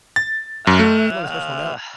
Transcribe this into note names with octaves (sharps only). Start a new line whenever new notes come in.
A6
F#2
A3